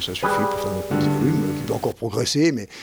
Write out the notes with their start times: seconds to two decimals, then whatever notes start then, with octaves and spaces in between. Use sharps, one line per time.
0.22 G3 G#4 B4
0.91 G2 D3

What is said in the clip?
ça suffit pour faire notre petit volume, qui peut encore progresser, mais